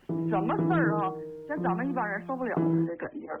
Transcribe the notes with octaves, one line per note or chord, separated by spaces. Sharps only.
E3
E3
D#3
F3
E3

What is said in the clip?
什么事儿哈，像咱们一般人受不了他这梗劲儿。